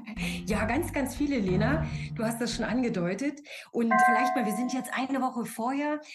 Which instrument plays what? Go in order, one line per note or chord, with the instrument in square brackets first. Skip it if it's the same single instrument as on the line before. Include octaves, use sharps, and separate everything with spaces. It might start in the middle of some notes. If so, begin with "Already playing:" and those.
[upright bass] F3 C4
G1 F#2
F#3
D#2
D3
C#3 F#3
[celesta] E5 F#5 C6 G6 B6 C7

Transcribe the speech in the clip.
ja, ganz, ganz viele, Lena. Du hast das schon angedeutet. Und vielleicht mal, wir sind jetzt eine Woche vorher.